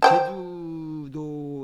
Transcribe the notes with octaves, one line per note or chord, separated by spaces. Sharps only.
C5 G5 A5